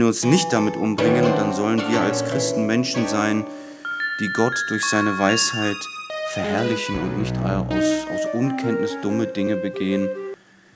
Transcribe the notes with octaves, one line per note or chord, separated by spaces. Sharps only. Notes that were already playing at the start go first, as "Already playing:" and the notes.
E3
A4
D#3 E3 G3 B3 C#4 D#4
C4 D4 F#4 C5
D4 F#4 A4 F5
A#2 C#4 A4
E3
D4 D#4 G4 C#5
F6
A6
G#6
C#6
F7
D#6
D#5
G#3
B4
B1
D#4
D#5
D5
C4
A#4
C#4
C5
C5
G4
C5
G4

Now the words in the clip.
wir uns nicht damit umbringen, dann sollen wir als Christen Menschen sein, die Gott durch seine Weisheit verherrlichen und nicht aus, aus Unkenntnis dumme Dinge begehen,